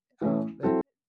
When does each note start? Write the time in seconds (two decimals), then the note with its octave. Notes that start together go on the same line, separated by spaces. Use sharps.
0.21 E3 A3 C#4 E4
0.63 F#3 C4 E4 A4